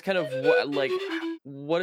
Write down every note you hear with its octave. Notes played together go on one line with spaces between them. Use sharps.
D#5
C5
B4
G4
F#4
G4
E4
E4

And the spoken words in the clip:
kind of what like what